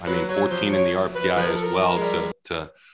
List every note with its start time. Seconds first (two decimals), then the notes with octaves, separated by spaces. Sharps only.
0.07 F#3 B4
0.29 F#3 C#5
0.50 F3 C5
0.72 C#5
1.15 B4
1.36 F3 B4
1.46 A#4
1.55 A4
1.63 A#4
1.96 G#3
2.02 G3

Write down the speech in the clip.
I mean, 14 in the RPI as well to to